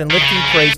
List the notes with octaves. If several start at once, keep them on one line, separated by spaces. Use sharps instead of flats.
D#3
C#3
G#3
A3